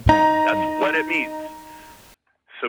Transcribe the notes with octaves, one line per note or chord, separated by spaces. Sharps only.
D#4 A#5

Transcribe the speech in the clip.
pattern. That's yeah. what it means. So